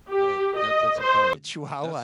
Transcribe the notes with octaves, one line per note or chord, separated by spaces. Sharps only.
G4
D#5
C5